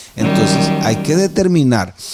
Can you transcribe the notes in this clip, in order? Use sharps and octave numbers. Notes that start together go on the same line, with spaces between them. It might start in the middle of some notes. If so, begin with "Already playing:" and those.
F#2 D#3 G3